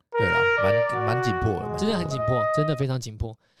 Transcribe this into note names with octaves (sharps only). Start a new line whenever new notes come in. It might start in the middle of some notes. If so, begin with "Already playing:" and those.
A#4
D5
F#4
G#3
D#5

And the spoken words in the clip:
对了，蛮蛮紧迫的，真的很紧迫，真的非常紧迫。